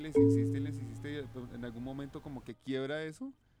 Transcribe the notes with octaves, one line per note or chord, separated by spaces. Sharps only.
A2 C#4 A4